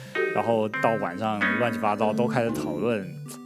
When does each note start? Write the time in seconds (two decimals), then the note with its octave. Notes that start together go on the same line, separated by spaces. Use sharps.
0.15 D#4 F#4 G4 A4
0.74 C4
1.41 A#3 B3 C#4 D#4
2.02 A3 A4
2.47 D2 A#3 D#4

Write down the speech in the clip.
然后到晚上乱七八糟都开始讨论，